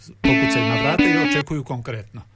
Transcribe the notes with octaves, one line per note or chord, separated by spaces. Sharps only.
A3 C#4
B3 D4
C#4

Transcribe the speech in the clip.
pokucaju na vrata i očekuju konkretno.